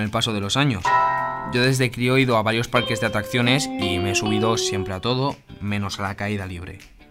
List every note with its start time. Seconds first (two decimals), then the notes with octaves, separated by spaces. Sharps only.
0.85 C3 F3 E5 B5 A#6
2.76 C5
3.46 C4
3.82 F4
4.26 F#4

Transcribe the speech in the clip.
el paso de los años. Yo desde crío he ido a varios parques de atracciones y me he subido siempre a todo, menos a la caída libre.